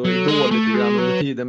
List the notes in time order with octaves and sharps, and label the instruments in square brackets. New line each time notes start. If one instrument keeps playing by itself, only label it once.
[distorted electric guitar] F#3 [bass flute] A4
[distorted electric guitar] G#3
A3
G#3
[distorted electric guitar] F#3 [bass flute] B4